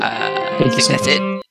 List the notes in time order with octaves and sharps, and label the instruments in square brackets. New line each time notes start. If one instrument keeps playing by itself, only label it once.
[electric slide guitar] F4
[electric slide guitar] G4 [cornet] C5
[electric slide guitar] G4
F4
G#3
A#3
G#3
G3
G3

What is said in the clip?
uh, I Thank you so that's much. it